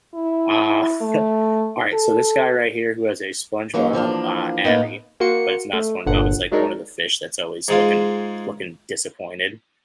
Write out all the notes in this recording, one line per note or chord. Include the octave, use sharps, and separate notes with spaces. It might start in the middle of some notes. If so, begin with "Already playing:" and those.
E4
A3
A4
E3 F#3 A#3 C#4 D#4
E3 F3 A#3 D4
A2 A#3 B3 D#4
A#3 F#4 C6 C#7
A3
G1 A#2 D3 F#5
F#3 G#3 D4 D#4 A#4 C#5
G#2 G#3 F4